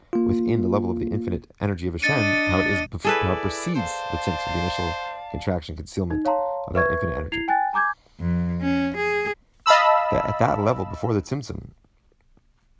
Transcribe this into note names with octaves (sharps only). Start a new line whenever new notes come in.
A#3 F4
D4 D#5 A6 C#7 D#7
E4 G#4 A4 B4 D5
C5 D5 F5 A5
D#4
C#5 F5 A5 A#5 C6
B4 E5 C#6 G#6
E4 G#6 C7 F7
G5 G#5 F#6 A6
G#5 A#5 D6 G6 G#6
F2
C#4
G#4
D#5 F5 A5 B5 E6